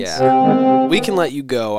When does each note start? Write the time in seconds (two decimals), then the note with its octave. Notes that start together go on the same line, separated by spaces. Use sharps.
0.16 C3 C4
0.41 D#3 G#3 B3
0.66 C3
0.91 D#3 B3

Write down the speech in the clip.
Yeah. We can let you go.